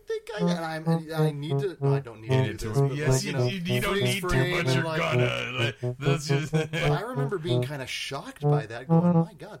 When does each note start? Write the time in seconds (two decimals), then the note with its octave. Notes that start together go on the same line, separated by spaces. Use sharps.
0.39 F3
0.86 E3
1.18 D#3
1.50 C#3
1.81 C#3
2.28 C3
2.76 C#3
3.07 C3
3.38 B2
3.69 B2
4.01 B2
4.33 C3
4.64 C3
5.11 B2
5.59 A#2
5.83 B2
6.06 C#3
6.30 C#3
6.53 D#3
6.84 D3
7.16 C#3
7.47 B2
8.42 D3
8.90 E3
9.01 F3
9.14 E3